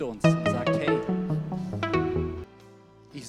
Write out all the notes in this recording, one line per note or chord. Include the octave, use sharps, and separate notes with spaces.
E3 D#5
G#2 D#5
E3 C#5
E3 A4
F#3
D#3
F#3
G#2
E4
E2 F#4
E2